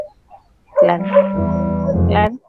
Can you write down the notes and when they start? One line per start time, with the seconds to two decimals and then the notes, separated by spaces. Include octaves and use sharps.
0.96 G3
1.34 E2 E3
1.90 F1 F2 G#3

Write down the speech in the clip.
Claro,